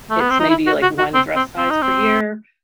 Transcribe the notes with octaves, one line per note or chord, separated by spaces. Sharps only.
A3
B3
C4
D#4
E4
F#4
F#4
F#4
C4
C4
C4
D#4
C4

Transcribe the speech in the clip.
It's maybe like one dress size per year.